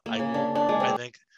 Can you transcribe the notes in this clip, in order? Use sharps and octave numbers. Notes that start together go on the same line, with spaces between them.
A#3
C#3
D4
D4
G#3
C4